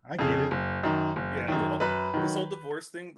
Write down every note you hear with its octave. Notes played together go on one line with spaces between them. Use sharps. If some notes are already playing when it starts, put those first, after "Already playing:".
F2 C#3
F#1
F#2 D#3
F#1
F#2 D#3
F#2 B4 B5
D#3 F#3